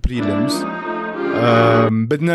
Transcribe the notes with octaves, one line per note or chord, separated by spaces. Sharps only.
E3 G3 A#3 D4 E4
F3 G#3 C#4 D#4
F3 A3 C#4
D3 F3 G#3 C#4 F4 G4
F3 A#3 D4 F#4 G#4